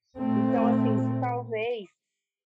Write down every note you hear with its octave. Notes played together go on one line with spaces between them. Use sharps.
A#2 A3 C4